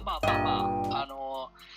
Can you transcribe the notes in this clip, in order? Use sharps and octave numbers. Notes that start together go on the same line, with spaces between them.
G2 A#2 D#5 G5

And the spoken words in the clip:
まあまあまあまあ、あの、